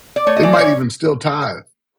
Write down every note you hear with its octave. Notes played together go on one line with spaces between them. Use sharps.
D5
A3 C#5
D#5
E3 D5
C5
E3 C#5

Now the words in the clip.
They might even still tithe,